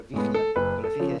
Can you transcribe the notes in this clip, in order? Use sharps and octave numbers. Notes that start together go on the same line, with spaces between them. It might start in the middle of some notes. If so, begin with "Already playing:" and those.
A2 G#3 B3
A4
F#1 B4
A4
C#3 F3